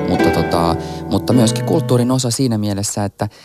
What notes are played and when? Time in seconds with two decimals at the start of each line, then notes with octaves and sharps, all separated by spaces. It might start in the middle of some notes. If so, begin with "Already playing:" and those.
Already playing: E2 D3 F#3
0.14 F#4
0.19 E4 G4
1.31 B2 A3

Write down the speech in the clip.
mutta, tota, mutta myöskin kulttuurin osa siinä mielessä, että